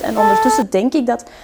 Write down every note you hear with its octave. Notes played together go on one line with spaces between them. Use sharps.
A4